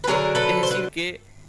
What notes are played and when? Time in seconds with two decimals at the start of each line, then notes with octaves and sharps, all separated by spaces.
0.04 B4
0.07 D3 F#3 B3 G#4 A#4
0.35 A4 B4
0.63 C5
0.71 B4